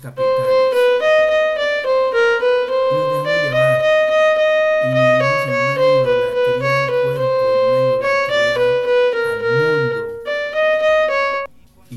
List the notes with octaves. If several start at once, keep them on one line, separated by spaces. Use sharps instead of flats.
C5
C5
B4
D#5
D#5
D5
C5
A#4
B4
C5
D5
D#5
D#5
D#5
D#5
D#5
C#5
C#5
C5
B4
B4
C#5
B4
C5
C#5
D5
B4
B4
A#4
A#4
D5
D#5
D#5
C#5